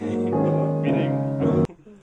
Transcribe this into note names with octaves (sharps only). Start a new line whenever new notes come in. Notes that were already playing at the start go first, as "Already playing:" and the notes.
Already playing: G#2 F#3 A#3
D#3 G#3 C#4 G#4
C#3 G#3 D#4
F#2 D#3 F#3 A#3